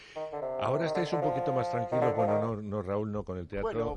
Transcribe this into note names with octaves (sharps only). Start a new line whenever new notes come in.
D#3
D3
C3
D#3
D3
D3
F3
D#3
D3
F3
D#3